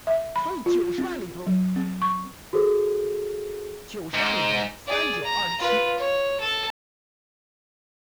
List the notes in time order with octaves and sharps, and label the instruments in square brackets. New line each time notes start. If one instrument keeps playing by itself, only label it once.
[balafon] E5
B5
F4
C4
F#3
C4
C#6
[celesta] F#4 G#4 A4 C5
[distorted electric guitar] G#2
[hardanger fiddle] G#4 D5
A#5
F4 B4
C#5
A4